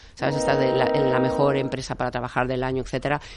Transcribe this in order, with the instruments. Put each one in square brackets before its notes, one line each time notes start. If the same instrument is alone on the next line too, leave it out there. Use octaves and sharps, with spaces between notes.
[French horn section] A#3 C4 D#4 A#4 B4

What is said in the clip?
¿sabes? Esta de la, en la mejor empresa para trabajar del año, etcétera.